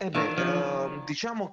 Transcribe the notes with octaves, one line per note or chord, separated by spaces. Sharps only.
D#3 E3 F#3 A#3 D4
F3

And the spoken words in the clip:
Eh beh, uh, diciamo